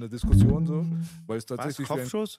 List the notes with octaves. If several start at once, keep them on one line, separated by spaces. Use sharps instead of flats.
A3
G2
A#2
E3